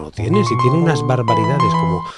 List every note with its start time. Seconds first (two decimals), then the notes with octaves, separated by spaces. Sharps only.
0.18 G#2
0.25 A2
0.34 A#2 C6
0.47 B2 C#6
0.59 C6
0.66 C3
0.81 D3
1.28 E3 B5
1.44 B5
1.60 C6
1.74 B5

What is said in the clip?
lo tiene? Si tiene unas barbaridades como